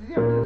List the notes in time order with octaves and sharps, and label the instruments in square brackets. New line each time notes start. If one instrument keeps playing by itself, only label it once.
[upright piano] A#2 A#3